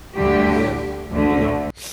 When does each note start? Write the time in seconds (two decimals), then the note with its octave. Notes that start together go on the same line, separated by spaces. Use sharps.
0.16 D2 D3 G3 G4
1.12 D2 D3 A3